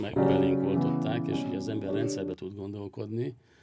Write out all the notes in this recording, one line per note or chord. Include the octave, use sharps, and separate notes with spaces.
C#3 F#3 C#4 G4 D5
C#3 E3 B3
B2 G3 C#4 G4
D3 G3 D4 G4 C#5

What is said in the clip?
meg belénk oltották, és hogy az ember rendszerbe tud gondolkodni,